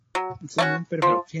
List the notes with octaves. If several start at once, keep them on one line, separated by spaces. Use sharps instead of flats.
F#3
A3 C#4 F#4
F3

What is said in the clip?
Simón, pero,